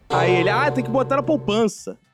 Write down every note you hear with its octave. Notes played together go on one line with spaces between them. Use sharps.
C2 D3 F#3 C5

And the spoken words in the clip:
Aí ele, ah, tem que botar na poupança.